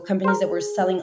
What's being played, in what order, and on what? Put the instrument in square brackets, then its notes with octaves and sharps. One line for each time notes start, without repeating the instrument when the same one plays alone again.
[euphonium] G#4 [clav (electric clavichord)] A#4 C5